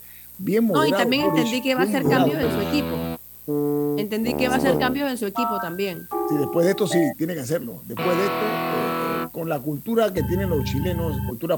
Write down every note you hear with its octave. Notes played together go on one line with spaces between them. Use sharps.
A#5
D5 A5 C#6
C#3 E3 G3 B3 C4
E2
D3
D2
F5 A#5 D6 E6
G6
E4 F4 G#4 G5 G#5 D6
D#4 D5 E5 G5 A#6 B6
E3 B3 F#4
D#2 G#2 C3 G3 A5 G6